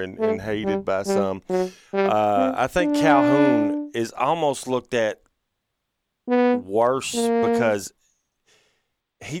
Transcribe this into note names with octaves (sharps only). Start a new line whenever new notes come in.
A3
G3
G3
F#3
G3
C4
D4
B3
A#3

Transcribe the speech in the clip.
and, and hated by some. Uh, I think Calhoun is almost looked at worse because he